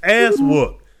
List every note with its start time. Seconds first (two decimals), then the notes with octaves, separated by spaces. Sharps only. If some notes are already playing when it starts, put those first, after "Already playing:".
0.19 G4
0.28 G#4
0.37 C#4